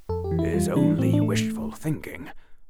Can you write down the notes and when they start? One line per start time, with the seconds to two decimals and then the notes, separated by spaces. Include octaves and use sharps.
0.09 F2 A4
0.24 G4
0.31 E3
0.39 E4
0.54 G3 F4
0.76 E3 D4
0.98 A2 C4
1.14 D4
1.22 A3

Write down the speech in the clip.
is only wishful thinking,